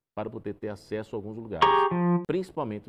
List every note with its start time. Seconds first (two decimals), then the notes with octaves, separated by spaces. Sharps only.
1.62 G4 G#4 A#5 C#6
1.91 F3